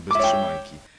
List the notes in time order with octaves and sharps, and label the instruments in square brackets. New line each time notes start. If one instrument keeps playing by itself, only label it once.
[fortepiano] D6
E5
C#5
G5